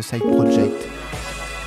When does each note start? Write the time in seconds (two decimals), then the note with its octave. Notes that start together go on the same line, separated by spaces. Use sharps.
0.21 G#4
0.24 A#3
0.28 C#4
0.31 F4